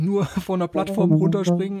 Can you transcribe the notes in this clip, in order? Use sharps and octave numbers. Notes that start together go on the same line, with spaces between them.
D#3
G3
F3
D#3
E3
F3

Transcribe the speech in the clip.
nur von der Plattform runterspringen